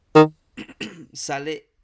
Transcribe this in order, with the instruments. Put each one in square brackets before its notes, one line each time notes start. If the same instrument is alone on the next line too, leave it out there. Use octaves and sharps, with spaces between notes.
[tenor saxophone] D#3